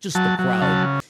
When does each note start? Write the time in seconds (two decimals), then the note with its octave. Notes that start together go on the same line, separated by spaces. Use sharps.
0.15 F#3 A5
0.39 F#3
0.62 C#3 A5